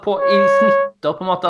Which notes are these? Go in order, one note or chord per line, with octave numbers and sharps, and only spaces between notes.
C#5